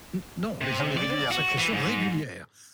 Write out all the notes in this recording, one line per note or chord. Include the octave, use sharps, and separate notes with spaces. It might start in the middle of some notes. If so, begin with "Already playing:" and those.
C3
D5
F#4
E3
G#2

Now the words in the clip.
Non, les immigrés ah oui, en situation régulière.